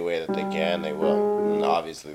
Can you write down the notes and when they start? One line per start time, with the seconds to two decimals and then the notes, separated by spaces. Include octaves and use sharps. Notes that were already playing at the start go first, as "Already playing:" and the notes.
0.28 G3
1.02 G#3
1.38 G#3